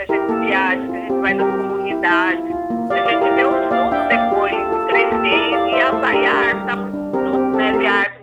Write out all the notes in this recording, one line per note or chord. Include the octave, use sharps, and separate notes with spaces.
E4 G4 A#4
A#3 A4
C4
C4
F4
C4 G4
G3
G4 A#4
G4
G4
E4
E4
F4
F4
A#3
G4 D5 F5
D5 F5
E4
G4 A#4
E4 G4
F4 C5 E5
A#3 D5 F5
D4 E5 G5
A#3 D5 F5
F4 G4
F4 A4
F4 A4
F4 G4 A#4
A#3 A4
E4 A#4 D5
G4 D5 F5
E4 C5 E5
A3 A4
D4 G4 A#4
D4 G4 A#4
G3
G3
D4
C4 G4 A#4
C4 G4
C4 A4
A3 G4 A#4